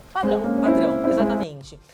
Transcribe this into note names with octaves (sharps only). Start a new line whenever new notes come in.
G#3 C4
A#3 C#4
C#4
C4 E4
C4 E4
G#3 C4